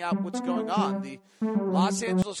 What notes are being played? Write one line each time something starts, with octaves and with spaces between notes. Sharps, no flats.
G3
B3
B3
A3
G3
A3
G3
F#3
G3
F#3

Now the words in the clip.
out what's going on. The Los Angeles